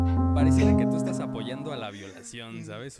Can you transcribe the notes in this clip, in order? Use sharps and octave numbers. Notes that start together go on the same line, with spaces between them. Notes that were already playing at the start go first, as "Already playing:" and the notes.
Already playing: F2 C4
C4
C3
G#3